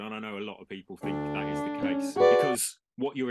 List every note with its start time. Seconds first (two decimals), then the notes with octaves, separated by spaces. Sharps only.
1.03 D2 D4
1.82 C#4
2.16 F#4 G#4 B4 D5